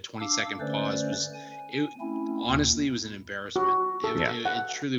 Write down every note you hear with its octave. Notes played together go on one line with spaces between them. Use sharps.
D4 F5 D6 E6
D3 A3 C#4 B4 C5 D5
G#5
A3 C4 C#4 E4
D#2 A#2
F#4
A4
F#5